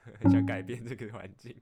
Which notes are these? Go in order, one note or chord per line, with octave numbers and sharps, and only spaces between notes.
G#2 F#3 C#4